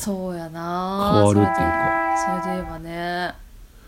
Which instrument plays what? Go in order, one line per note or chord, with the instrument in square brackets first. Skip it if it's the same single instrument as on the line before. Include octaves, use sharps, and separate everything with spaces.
[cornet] E4 [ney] G5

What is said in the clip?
そうやな。変わるっていうか。それで言えばね。